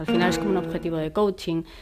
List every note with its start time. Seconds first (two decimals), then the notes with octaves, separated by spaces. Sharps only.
0.08 A#3
0.15 A#2
0.21 E3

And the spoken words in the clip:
Al final es como un objetivo de coaching.